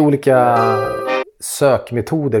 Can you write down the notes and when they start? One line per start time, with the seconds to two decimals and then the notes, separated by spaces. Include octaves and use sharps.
0.33 A2 D#4 C5
0.56 A2 G4 D#6
1.07 C4 D#4 G4